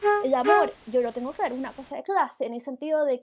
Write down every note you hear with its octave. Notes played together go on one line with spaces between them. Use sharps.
G#4
G#4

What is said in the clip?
el amor, yo lo tengo claro, es una cosa de clase, en el sentido de